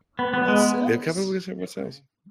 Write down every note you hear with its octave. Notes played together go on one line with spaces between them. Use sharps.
B3
B3
G#3